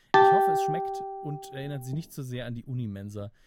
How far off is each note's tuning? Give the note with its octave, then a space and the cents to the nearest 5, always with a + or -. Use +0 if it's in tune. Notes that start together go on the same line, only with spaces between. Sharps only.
G4 -10 A5 -5